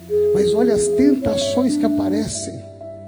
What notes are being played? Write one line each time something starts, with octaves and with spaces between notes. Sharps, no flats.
G#4
C#5
D4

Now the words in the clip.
Mas olha as tentações que aparecem